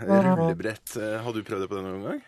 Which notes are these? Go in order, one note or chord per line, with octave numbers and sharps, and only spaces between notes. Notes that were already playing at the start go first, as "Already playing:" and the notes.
G3
F#3
E3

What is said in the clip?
Rullebrett. Eh, Har du prøvd det på det noen gang?